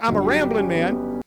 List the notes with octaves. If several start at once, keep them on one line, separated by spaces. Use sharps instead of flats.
G1 G2 F#3 F#4
G4
G4
C#4
B3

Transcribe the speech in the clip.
I'm a Rambling Man.